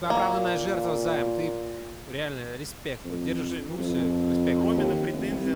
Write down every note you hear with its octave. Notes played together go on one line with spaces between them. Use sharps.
A#2 A#3
F2
F2
D#2
F1
C2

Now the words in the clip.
Да. оправданная жертва, Займ. Ты реально респект. Вот держишь Слушай, в курсе. ну, э, респект. Ромина претензия